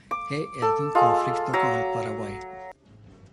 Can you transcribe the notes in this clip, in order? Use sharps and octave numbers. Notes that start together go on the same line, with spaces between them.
D6
A4
G#3 F4 A4
F#3 A#5